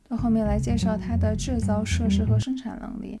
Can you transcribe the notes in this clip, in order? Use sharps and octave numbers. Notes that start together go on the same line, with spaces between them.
G1
C2
G2
F#3
F2
F1
D1
G2
E2
G3
A2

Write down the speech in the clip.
到后面来介绍它的制造设施和生产能力。